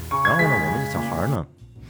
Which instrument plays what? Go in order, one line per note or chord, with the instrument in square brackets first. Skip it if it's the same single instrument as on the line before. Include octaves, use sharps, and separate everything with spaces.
[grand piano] C#3 C#6
G#6
G#3 B6
C#3
A#2